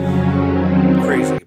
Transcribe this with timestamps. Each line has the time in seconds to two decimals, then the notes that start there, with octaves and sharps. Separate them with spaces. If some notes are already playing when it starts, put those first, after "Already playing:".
Already playing: F2 C#3 F#3 C#4
0.48 D#3 F#3 C4